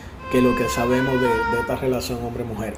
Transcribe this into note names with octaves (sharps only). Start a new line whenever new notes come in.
C5
B4
A#4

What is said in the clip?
que lo que sabemos de, esta relación hombre-mujer.